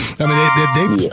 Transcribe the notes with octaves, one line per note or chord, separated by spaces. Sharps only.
F5 A#5 C6 D6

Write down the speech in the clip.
I mean, they they they, yeah.